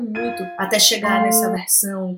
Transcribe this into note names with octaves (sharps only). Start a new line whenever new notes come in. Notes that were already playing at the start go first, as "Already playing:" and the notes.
F4 G#6 D#7
A3 F5 C6 C7